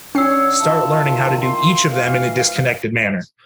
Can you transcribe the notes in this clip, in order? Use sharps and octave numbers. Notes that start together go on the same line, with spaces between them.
D3 C#4 D4 C#5 E6 C7
D#3 E4 F4 A5
C6
G#2 E3 F3 F5